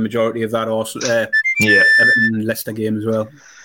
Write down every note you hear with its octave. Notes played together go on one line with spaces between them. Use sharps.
A6
C7
D7
A6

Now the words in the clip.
majority of that also, uh, yeah Everton Leicester game as well.